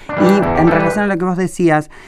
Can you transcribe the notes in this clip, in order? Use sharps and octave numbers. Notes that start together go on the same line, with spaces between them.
D4
E3 G3
D4
E2 E4
G4
E3 G3 A4
B4